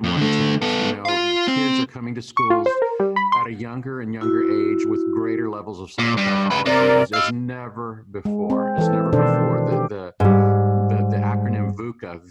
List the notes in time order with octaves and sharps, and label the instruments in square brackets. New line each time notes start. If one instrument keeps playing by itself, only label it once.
[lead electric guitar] F2
D3 A3
B3 A4
F4 F5
C4
[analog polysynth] C#6
F4
C5
A#4
G3
B5
C6
[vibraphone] E4 F#4
[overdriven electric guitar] A#2
G2
C#3 B4
[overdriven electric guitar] C3 [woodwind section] A#4 D5
[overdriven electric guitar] D#4 F5 [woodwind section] E6
[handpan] G#3
C4
E3 A4
B2 D#3 D4 A4 C5
G4
[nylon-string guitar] G#2 G3